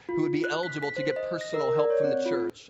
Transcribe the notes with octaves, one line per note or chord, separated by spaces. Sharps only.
F4
F#6
B6
B6
C5
D#5
A#6
A#4
D5
C#5
C4
F4